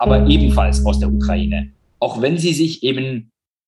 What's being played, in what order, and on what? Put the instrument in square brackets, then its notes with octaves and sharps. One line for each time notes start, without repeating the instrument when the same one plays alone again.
[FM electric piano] C2 G#3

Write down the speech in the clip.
aber ebenfalls aus der Ukraine, auch wenn sie sich eben